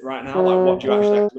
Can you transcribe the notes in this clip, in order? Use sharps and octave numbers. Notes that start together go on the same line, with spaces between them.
F#3
G#3